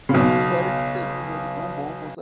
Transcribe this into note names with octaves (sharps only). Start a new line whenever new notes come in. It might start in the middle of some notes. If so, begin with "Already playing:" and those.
C#3
B1 B2